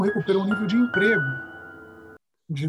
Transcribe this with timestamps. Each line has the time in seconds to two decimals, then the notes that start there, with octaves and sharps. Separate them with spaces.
0.08 G#6
0.51 F6
0.94 F#6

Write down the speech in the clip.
recuperou o nível de emprego de,